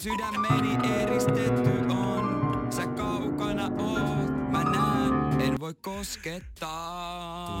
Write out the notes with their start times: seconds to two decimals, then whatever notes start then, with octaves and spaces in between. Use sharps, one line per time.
0.10 B5
0.23 C6
0.37 D6
0.49 C2 D#6
0.70 B2
0.79 D#6
0.88 G#3
1.08 B3
1.27 C2
1.46 B2
1.66 C2
1.84 B2
2.04 G#3
2.17 C6
2.23 D4 D6
2.42 C2
2.61 B2
2.81 G1
3.00 F2
3.19 D3
3.38 G#3
3.58 G1
3.77 F2
3.95 D2 F6
4.16 C3
4.35 G3
4.53 D2 D6
4.66 D#6
4.73 D2
4.79 D6
4.93 C3
5.11 D2
5.31 C3